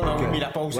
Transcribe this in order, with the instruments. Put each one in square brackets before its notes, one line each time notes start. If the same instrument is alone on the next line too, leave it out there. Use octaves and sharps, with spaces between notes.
[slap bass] E1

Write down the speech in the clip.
Eh ben mais il n'a pas osé.